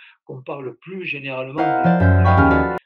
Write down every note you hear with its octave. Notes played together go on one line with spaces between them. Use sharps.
E4 A#4 C5 D#5 F5 F#5
F3 C5 D5
F#2 E5 G6
D#5 F5 G5 B5 C#6
D#2 C#4 G#4 F6
F4 F#4 A4 B4 D5